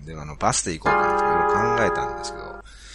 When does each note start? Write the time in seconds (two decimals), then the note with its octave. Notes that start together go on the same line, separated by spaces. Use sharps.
0.86 G3 F4 G#4 G#5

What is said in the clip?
で、あの、バスで行こうかなとかいろいろ考えたんですけど、